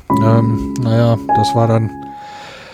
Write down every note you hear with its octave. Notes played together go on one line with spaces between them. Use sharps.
C#2 C#3 F#3 B5
G#5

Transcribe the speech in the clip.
Ähm, naja, das war dann